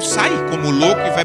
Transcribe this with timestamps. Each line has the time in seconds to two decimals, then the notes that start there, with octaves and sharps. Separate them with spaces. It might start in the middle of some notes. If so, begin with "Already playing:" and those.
Already playing: D3 E4 A4
0.11 D3 F#4 B4
0.35 D2
0.58 D2
0.82 F#2 B4 E5
0.98 D5 F#5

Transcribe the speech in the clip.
sai como louco e vai